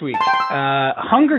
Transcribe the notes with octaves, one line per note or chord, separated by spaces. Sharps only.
A5
C6
G5
C6
E6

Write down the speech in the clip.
week. Uh, Hunger